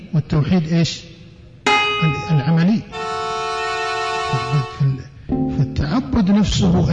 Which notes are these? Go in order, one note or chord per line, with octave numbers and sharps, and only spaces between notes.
G#4
F4 F#4 A4
D2 C4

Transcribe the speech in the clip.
والتوحيد إيش؟ العملي. فالتعبد نفسه